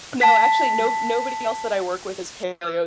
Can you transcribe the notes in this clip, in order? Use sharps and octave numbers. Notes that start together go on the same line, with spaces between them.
A5 B6